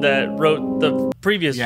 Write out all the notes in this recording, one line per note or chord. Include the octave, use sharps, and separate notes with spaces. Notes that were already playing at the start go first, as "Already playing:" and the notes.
Already playing: C#3 F3 G#3 C#4
G#2 G3 C4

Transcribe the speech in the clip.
that wrote the previous Yeah.